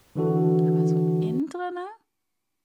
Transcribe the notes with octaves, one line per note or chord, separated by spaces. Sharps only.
D3 E3 D4 F#4 A4